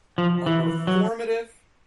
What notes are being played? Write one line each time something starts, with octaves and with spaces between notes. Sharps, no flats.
F3
E3
F#3